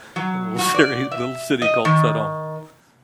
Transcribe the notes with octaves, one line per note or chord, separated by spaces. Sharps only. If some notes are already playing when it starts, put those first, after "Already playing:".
F#3
F#4
D5
E5
D#5
D#3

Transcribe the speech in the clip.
A little city, little city called Sodom.